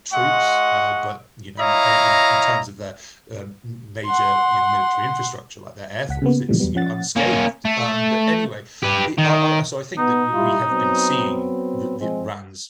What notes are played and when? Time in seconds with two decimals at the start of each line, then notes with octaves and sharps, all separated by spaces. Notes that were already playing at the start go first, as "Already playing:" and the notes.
0.13 G#3 F4 D#5 F#5 C#6
1.59 E4 C#5 D#5 F5 A#5
4.06 F#5 C6
6.09 C#2 F#5 B6
6.22 C#3 A#3 B3
6.48 A#2 C#3 E3 F3 G3 A3
6.60 E2 F#3 G3 B3
6.75 F3 C#4 F#5 A6
7.17 A#3 C#4
7.65 A3
8.83 G4 B4
9.18 D#3
9.98 B3 D#4
10.33 G3 E4 F4
10.69 F#3 B3 C4
11.98 F3 G#3 C4